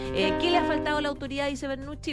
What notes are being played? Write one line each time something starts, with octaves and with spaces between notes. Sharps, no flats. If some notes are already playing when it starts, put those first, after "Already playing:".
Already playing: C3
D#4
D#4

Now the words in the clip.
Eh, ¿Qué le ha faltado a la autoridad, dice Bernucci?